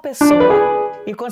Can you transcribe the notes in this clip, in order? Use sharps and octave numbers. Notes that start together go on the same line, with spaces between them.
D4
D5
B4
G#4